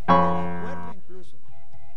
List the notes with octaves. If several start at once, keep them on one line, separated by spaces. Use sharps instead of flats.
F2 C#5 G#5 B5 C#6